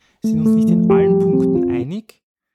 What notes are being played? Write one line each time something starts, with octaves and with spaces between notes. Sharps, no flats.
A3
A3
F3
G4
G3
C4
F4